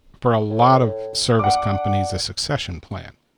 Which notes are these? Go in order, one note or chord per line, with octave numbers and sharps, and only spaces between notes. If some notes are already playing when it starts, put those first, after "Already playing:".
A2
D4 F#5 D6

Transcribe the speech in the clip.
for a lot of service companies a succession plan,